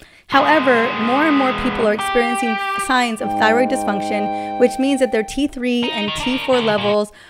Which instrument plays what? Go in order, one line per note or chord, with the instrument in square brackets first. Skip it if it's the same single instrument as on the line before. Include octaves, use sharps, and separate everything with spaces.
[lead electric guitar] G#3 B3
G4
[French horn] G#2 [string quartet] G5
[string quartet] G5
[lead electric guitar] D#4
D#3
D4 A#4
D2
A#2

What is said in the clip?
However, more and more people are experiencing signs of thyroid dysfunction, which means that their T3 and T4 levels